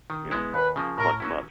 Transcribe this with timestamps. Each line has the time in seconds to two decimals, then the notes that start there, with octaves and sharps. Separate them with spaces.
0.10 D#3
0.31 G#3 B3 E4
0.54 D#2 B4
0.76 C#3 F3 A#3
0.97 A2 A#4
1.20 F#3 A#3 C#4 E4